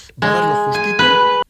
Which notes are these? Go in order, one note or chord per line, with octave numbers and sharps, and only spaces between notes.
G#3
G#5
B4